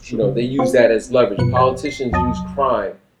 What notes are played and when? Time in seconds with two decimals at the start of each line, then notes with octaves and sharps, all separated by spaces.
0.22 C#3 G3
0.59 B3 C4 F4 F#4
1.38 C2 G2 B2 F3 B4 C#7
1.56 G4 C#5
1.85 C7
2.11 C2 F2 F#3 D#5 A5 D#6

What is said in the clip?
You know, they use that as leverage. Politicians use crime